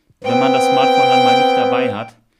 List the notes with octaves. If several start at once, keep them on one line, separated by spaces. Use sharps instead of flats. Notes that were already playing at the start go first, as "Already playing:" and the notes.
B3 C4 G5